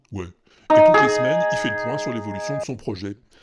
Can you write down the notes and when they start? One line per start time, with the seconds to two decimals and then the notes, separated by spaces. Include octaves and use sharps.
0.70 D#4
0.94 G#4